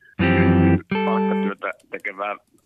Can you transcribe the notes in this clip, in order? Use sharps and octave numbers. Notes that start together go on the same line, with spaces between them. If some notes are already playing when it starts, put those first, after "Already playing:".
F#2 E3 F3 C4 G4
G3 A4